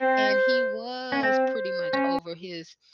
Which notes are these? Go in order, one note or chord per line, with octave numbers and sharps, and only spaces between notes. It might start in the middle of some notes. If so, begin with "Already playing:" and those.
Already playing: C4 C5
C#4
C4 C5
C#4